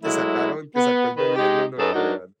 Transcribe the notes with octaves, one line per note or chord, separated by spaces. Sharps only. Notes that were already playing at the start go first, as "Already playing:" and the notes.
F#3 G#3 A3 E4
B3
D#3 B4
G#3 D#4 G4
F#2 D#4 G#4 A4 B4
F#3 D4 D#4 F#4 A#4